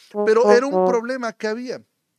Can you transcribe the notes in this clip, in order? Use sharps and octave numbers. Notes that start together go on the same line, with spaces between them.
G#3
G#3
F#3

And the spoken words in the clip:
Pero era un problema que había.